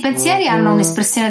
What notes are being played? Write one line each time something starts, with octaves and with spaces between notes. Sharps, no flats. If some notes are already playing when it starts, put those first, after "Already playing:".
C3
E3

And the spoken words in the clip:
pensieri hanno un'espressione